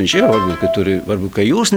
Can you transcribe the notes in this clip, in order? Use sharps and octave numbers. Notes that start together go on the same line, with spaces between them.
E4
A4 C5
E4